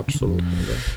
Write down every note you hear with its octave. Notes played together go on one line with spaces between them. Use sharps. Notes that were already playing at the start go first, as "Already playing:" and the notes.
C#3
D3
C3
F2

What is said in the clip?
Apsolutno, da.